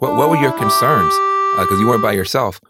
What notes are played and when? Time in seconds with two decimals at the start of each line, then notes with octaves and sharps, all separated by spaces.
0.05 D4
0.24 D4
0.40 E4
0.59 G4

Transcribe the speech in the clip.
What what were your concerns? Because uh, you weren't by yourself.